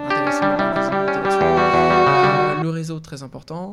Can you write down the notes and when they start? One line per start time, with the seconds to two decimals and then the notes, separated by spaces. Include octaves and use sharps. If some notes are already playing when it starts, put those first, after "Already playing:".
Already playing: D4
0.10 G4
0.27 C#4
0.42 G3
0.59 G3 E4
0.76 G3
0.92 G3 G4
1.08 C#4
1.25 G3 G4
1.41 E2
1.57 G3 F#4
1.74 E2
1.90 G3
2.07 C#3
2.23 G3